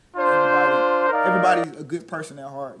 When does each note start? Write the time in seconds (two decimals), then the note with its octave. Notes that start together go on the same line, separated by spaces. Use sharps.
0.15 D4 F4 C5
1.09 D#4 A#4 D5 F5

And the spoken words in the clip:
everybody. Everybody's a good person at heart.